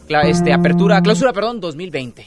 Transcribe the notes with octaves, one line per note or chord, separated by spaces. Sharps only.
F3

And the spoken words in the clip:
este, apertura, clausura, perdón, 2020.